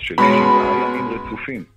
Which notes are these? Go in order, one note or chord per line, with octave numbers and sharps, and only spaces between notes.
B2 G#3 C#4 B5